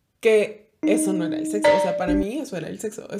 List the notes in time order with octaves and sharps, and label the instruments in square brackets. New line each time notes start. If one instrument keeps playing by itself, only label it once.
[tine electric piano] D#4
[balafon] D5 A#5
[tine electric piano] G#1 D4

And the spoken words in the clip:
que eso no era el sexo, o sea, para mí eso era el sexo, o